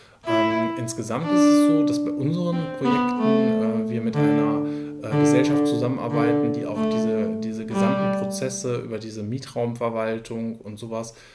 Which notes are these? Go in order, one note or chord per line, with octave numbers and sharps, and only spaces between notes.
E4
D4
C4
B3
A3
D3
D3
D3
D3
A3
G3